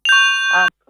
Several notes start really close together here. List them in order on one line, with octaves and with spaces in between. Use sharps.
F7 G6 C#6